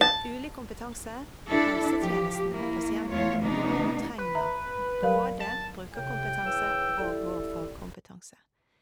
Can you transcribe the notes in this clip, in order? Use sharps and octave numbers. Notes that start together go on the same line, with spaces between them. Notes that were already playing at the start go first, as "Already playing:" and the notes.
A5
D4 E4 A4
F3 G4
A#3 E4
E2 A3 F4 C#5
C3 F3 A3 B3 D4 D#4
B4
E5 A#5
F#3 A#4 F5
A5
A2 C3 G5
C#3 E3 E6
G3 E4 A4